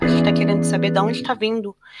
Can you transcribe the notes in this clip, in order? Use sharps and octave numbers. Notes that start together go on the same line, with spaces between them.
E3 B3 C#4 E4 G#4 B4 D5